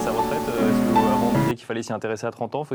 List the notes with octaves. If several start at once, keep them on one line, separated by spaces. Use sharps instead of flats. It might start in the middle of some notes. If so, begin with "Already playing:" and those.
Already playing: A#2 F#3 A3 D4 G#5
A5
B2 G#3 C#4
A5
C#3 E3